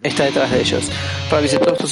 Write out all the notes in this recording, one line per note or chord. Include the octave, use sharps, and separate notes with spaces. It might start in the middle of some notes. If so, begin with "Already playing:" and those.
D4 F4
F#2 D#3 A3
F#2 C#5 F5
C5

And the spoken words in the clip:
está detrás de ellos, Rabbi, si todos tus